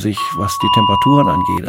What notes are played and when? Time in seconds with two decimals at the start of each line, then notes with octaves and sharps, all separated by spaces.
0.17 C#6
0.60 B5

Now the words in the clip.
sich, was die Temperaturen angeht.